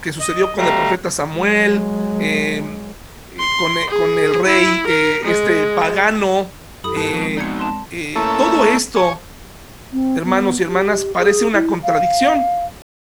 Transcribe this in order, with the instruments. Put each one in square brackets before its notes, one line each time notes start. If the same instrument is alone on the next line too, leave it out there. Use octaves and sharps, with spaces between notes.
[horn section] D#5
B2 G3 A3 F5 A#5
[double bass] F#3 G#3
[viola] C6
G#4
E4
A#4
G#3
[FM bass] F#2 [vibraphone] E4 G4 A4 [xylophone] B5 D#6
[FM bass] G2 [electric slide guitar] B2 A5
[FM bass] F3 [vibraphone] G#3 C4
[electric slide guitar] B3 D#4 [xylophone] D5 G#6 C#7
[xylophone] A5 C6
[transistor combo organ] A3 A#3 C#4 E4 A4
C#5 G#5
[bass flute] C4
B3
G4
G#4
E4
F5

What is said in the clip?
que sucedió con el profeta Samuel, eh, eh, con, el rey eh, este pagano. todo esto, hermanos y hermanas, parece una contradicción,